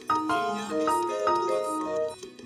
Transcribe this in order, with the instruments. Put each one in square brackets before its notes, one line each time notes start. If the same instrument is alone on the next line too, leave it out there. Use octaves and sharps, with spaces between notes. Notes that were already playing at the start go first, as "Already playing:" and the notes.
[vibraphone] D#4 [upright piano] A#5 D#6
[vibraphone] G#4 F5 [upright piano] C6 F6
[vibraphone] G#3
D#4 A#4 D#5
[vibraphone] F4 [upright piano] A#5 D#6
[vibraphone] G#4 C5 D#5
[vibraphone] F4 [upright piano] A#5 D#6
[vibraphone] G#4 C5 D#5
D#4
A#4 D#5